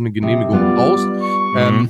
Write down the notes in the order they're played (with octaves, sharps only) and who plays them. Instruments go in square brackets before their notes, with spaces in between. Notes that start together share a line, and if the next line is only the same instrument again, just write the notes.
[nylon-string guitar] C3 G#3
[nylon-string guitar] G3 B3 F4 [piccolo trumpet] D5
[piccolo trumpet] C#6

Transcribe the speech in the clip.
eine Genehmigung brauchst. Ähm, Mhm.